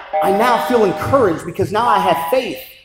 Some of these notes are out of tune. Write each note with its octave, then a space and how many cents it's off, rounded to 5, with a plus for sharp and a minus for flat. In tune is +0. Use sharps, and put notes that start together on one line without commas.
D#5 -30 G5 +0
C#5 +35 G#5 +0 B5 +0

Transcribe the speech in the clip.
I now feel encouraged because now I have faith